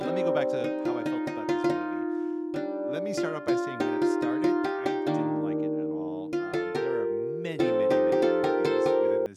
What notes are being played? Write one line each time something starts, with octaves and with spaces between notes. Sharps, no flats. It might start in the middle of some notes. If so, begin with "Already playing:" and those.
G3 C4 D#4
D#4
F4
D#4
D#4
F4
F4
D#4
G3 D4
F4
F4
D#4 G4
F4
D#4
F4
D#4 G4
D#4 G4
D#3 A#3 D4
F4
F4 A4
G4 A#4
F3 C4 D#4 F4 A4
D#4 G4
G4
F4 A4
G4 A#4
A4 C5
G4 A#4